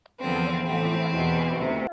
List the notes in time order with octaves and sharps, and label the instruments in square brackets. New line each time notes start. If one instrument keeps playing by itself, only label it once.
[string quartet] E2 D3 F3 B3 C4
A2 E3 A3 C4
E2 B2 B3
D2 C3